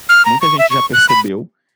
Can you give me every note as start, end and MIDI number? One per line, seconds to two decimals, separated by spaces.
0.09 0.25 89
0.25 0.38 82
0.41 0.56 85
0.58 0.66 76
0.70 0.86 85
0.93 1.06 90
1.09 1.20 83